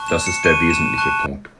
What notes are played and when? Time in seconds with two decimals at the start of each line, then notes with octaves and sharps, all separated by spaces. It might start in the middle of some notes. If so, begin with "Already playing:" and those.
Already playing: A5 C#6 F#6
0.08 E7
0.26 C#7
0.44 A5 C#6 F#6 D#7
0.70 E7
0.98 A5 C#6 F#6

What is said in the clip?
Das ist der wesentliche Punkt.